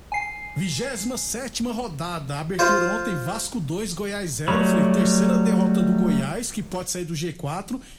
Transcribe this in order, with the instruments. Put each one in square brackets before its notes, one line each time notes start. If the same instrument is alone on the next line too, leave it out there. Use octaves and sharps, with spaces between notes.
[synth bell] G#5 C7
[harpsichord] F4 C5
[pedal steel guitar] F#3 G3 A3 C#5 B5